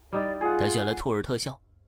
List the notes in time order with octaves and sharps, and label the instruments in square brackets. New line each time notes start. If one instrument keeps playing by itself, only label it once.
[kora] G3 D#4 E4 [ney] D5
[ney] F4 [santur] G#4 F#5